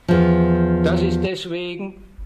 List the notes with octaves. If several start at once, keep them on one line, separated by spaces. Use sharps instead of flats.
E2 F3